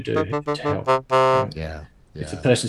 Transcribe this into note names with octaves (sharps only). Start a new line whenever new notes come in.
D#3
D3
D3
D3
C3
C3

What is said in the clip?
do to help right yeah yeah. if the person